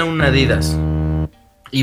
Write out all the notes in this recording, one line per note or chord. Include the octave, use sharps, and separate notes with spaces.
D#2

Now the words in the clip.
a un Adidas y